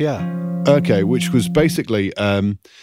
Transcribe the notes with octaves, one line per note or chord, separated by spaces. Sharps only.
F3 C#4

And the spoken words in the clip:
Yeah. Okay, which was basically um,